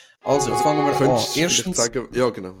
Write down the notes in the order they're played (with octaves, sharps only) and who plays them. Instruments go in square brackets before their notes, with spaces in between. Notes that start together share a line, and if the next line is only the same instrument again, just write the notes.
[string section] F#4 G#4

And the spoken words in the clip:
Also, also fangen wir an. Erstens sagen, ja, genau.